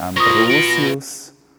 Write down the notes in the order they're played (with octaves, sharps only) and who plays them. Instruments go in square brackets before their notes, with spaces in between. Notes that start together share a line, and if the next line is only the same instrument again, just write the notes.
[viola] F4 [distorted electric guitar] A#4 C5 [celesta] C#6 D#6 [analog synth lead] A#6
[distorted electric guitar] F#4 B4 [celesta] D7